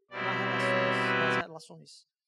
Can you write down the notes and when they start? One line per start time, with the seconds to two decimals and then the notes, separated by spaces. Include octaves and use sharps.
0.11 B2 G3 C4 E4 D5
0.57 C#5
1.02 B4